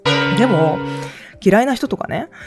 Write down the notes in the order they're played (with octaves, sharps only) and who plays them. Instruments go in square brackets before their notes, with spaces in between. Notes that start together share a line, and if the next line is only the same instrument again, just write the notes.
[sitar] C#3 A#4 B4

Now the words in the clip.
でも、嫌いな人とかね、